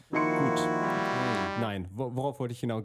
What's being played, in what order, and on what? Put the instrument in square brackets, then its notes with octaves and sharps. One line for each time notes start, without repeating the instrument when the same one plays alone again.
[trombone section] D#3 F3 A#3 [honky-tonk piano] D#4 C6 C#7 [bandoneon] E4 F#4
[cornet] G3